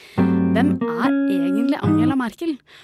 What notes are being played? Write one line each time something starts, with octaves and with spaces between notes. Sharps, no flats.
G2 F#3 G3 A3 C4
A#3
C#4
G#2 E3 D#4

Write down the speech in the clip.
Hvem er egentlig Angela Merkel,